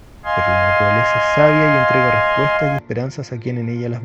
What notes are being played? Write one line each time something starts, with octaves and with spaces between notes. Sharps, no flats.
D#5 F5 G#5 C6